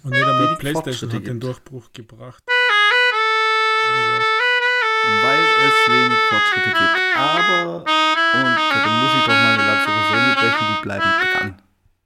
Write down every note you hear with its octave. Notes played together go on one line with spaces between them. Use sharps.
C#5
D#5
B4
G#4
B4
A4
A4
B4
B4
A4
A4
A4
G#4
F#4
E4
F#4
D#4
G#4
D#4
E4
E4
D#4
C#4
D#4
C#4
C#4
D#4
C#4
C#4
D#4
E4
F#4